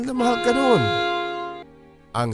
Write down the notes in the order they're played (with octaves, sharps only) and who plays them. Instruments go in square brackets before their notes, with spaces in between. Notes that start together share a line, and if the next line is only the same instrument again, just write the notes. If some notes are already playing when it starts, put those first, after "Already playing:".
[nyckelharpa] F4 G#4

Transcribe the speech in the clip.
na mahal ka noon. Ang